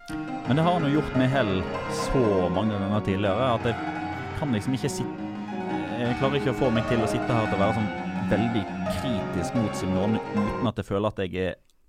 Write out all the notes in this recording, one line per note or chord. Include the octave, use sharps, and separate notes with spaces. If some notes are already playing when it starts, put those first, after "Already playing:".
Already playing: F5
D#3
C4
F2
G#3
C#3
F2
F2 D#5
G#3
C#5
C#3
A#4
F2
C5
G#2 A#4
C#4 C5
A#4
F#3 C5
G#2 A#4
G#2 C#5
C#4
F#3
G#2
F#1 F#5
C3
G#5
F2
F5
F#5
D#3
G#5
F#1 F#5
C3
F2
D#3
G#2
F#3
D#3
G#2
G#2
F#3 G#5
F#5
D#3 G#5
G#2
D#2 F#5
G#3
D#3
D#2
C#5
D#2 D#5
D#5
G#3
F5
D#3
F#5
D#2
F#2 F#5
C4
F3
F#2
F#2
C4 F#5
F5
F3
F5
F#2
C#2 D#5
F#3
C#3
C4
C#2 C#5
F#3
C#3 G#4
A#4
C4
G#1 A#4
C5
F#3 A#4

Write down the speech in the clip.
Men det har han jo gjort med hell så mange ganger tidligere at jeg, jeg kan liksom ikke sitte Jeg klarer ikke å få meg til å sitte her til å være sånn veldig kritisk mot Simione uten at jeg føler at jeg er